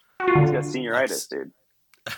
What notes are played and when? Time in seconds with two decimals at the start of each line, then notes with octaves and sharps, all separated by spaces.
0.20 F#4
0.28 F4
0.35 D3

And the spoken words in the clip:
He's got senioritis, dude.